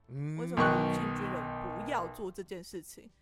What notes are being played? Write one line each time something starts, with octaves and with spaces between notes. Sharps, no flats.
B1 D#3 C#6 F#6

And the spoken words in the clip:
嗯、为什么女性军人不要做这件事情？